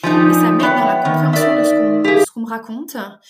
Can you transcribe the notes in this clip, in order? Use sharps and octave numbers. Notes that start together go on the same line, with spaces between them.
F3 G3 D#4 G#5
B3 C#5 E5 G5
D#3
D#4 A#4 D5 E5
G4 G#4 E5 F5